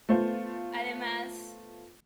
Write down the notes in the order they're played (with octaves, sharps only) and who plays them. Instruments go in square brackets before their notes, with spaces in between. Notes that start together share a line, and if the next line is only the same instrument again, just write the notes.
[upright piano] A3 B3 F4 C5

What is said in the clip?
Además,